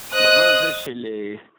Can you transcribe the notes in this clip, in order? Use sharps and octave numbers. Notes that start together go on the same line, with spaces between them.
C5 D#5 D#6 F#6